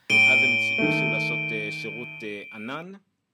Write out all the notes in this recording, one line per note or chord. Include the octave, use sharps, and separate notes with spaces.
A2 D7 D#7 G7
D#3 A3